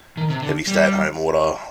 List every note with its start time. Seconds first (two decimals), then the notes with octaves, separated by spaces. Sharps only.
0.17 D#3
0.30 C3
0.42 D3
0.67 G3